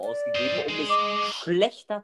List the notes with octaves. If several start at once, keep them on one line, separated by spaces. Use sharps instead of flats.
D5
C5 D#5
G#3
D#5 D6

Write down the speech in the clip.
ausgegeben, um es schlechter